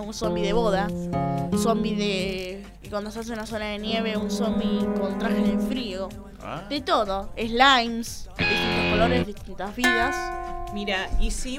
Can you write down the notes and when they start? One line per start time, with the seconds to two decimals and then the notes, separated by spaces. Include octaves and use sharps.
0.24 F3
1.13 C#3
1.52 G#3
3.82 G3 G#3 B3
8.40 F2 G#5
9.84 F4 F#5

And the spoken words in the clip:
un zombie de boda. Zombie de. y Cuando se hace una zona de nieve, un zombie con traje de frío. Ah. De todo. Slimes, distintos colores, distintas vidas. Mira, y si